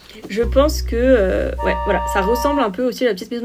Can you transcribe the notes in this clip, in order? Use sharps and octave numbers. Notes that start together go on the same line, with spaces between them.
B1
D5 A#5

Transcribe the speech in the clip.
Je pense que euh, ouais, voilà, ça ressemble un peu aussi à la petite maison